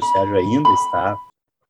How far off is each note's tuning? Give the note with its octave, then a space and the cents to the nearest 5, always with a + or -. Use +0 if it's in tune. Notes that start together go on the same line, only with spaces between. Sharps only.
B5 -30
B5 +5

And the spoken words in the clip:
O Sérgio ainda está